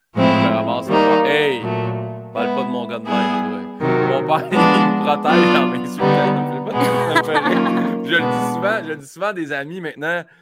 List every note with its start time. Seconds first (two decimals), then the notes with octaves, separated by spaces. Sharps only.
0.15 A2 F3 G#3 C4 E4
0.87 D#3 G3 A#3 D#4
1.61 A#2 F#3 A3
2.34 G#3 B3 E4
3.06 G3 B3 E4 G#4
3.80 C3 D#3 F#3
4.52 F3 G#3 B3 D4
5.25 F#3 B3 D4 F4
5.98 D3 G3 B3 D#4
6.71 B2 G#3 B3
7.44 D#3 F#3 A#3 C#4 F4
8.17 B2 G#3 B3 D4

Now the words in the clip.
je me ramasse, il va faire Hey, parle pas de mon gars de même, toi. Mon père, il me protège en m'insultant. Ça me fait pas. Ça me fait rire. Je le dis souvent, je le dis souvent à des amis maintenant.